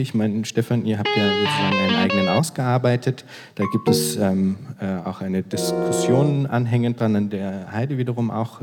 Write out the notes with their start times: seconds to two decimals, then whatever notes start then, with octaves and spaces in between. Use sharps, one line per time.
1.06 G#4
1.45 D3
1.72 C5
1.89 A#3
2.10 C#5
3.62 C6 C#6
3.87 D#3 A#3 F#4 A#4
5.53 E2 F3 F4 F#4 A#4 D#5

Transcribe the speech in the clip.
Ich meine, Stefan, ihr habt ja sozusagen einen eigenen ausgearbeitet. Da gibt es ähm, äh, auch eine Diskussion anhängend dran, an der Heide wiederum auch